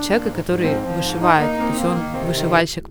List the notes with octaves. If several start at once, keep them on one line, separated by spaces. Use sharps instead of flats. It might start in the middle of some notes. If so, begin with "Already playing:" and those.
Already playing: D4
A#2
G#2
G#2
F3 C4
F3
G#2
D#4
A#3 D#4
A#3 C4
A#3
D#3
C3 C4
D#3